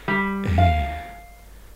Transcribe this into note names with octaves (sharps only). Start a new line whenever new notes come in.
G3
F5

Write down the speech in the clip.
Eh,